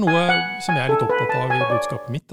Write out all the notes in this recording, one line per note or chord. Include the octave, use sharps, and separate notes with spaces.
G#5
F#5
G#5
A4
B4
A5
G#5
C#5
D5